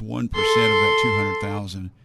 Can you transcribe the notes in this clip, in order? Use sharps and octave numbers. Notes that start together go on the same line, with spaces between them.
A4 C6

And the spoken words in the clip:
one percent of that two hundred thousand